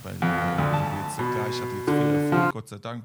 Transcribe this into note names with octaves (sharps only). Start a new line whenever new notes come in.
F2
D2
A5
B2
D3
F3